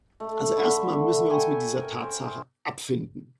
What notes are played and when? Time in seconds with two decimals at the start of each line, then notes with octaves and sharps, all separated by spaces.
0.20 A3
0.56 D3 E5 F#5 B5
1.30 G5 G#5 C#6
1.81 A#4
2.00 C5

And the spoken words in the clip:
Also erstmal müssen wir uns mit dieser Tatsache abfinden.